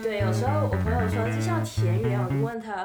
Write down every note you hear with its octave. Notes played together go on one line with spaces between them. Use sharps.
A2
G#2
F#2
E2
F#2
G#2
A2
A2
B2
C#3